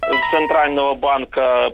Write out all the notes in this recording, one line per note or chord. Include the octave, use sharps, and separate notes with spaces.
E5
B5
A#5